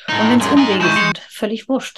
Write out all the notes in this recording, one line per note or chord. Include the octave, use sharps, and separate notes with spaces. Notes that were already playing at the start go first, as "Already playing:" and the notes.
A2 D#4
F#2 G#3
D#4 G#5
G#3 E4 C#6 G6 E7
G#3 C#7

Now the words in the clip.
Und wenn es Umwege sind, völlig wurscht.